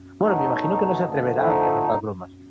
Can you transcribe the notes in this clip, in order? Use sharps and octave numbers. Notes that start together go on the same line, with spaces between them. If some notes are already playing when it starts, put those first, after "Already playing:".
B2 F#3 A3 D#4
D3 F3 A3
E4
D#4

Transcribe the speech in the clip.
Bueno, me imagino que no se atreverá a hacer estas bromas.